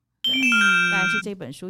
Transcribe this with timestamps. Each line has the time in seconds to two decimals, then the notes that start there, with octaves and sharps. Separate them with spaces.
0.24 G7
0.34 D7
0.43 E7
0.52 F6
0.61 G6